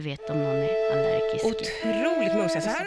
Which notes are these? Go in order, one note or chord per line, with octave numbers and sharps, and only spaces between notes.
A4 E5
E4